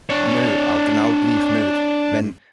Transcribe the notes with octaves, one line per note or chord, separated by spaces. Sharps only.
D4 C#5